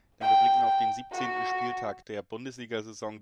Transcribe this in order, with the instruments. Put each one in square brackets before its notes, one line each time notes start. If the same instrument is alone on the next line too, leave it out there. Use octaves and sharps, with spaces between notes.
[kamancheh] G5
F#4